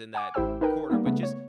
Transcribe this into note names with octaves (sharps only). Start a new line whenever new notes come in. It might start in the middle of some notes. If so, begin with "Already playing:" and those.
F#5 G#5 D6
A1 E4 G4 C5 G5 E6
D#4 A#4 B4 G5
G3 A#3 B3 D#4
C#3 A3 B3
C#5